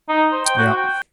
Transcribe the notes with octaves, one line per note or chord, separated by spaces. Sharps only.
D#4
C5
G5
F#4
G5